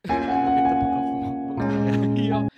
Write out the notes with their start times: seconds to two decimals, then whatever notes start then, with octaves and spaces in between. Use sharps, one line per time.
0.09 A#3 C#4 F4 G#5
0.28 F#5
0.47 F#5
0.65 G#5
1.57 A#2 G#3 C#4
2.31 G#5